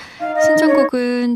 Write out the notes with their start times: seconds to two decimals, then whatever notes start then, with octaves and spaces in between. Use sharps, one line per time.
0.20 D#4 F5
0.36 D#5
0.67 C#5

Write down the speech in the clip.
신청곡은